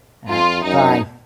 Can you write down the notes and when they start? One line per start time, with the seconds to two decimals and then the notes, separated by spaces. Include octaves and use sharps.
0.29 F2 F4
0.63 F#2 D#4